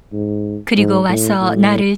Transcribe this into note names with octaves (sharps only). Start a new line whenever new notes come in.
G#2
G#2
A2
A2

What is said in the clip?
그리고 와서 나를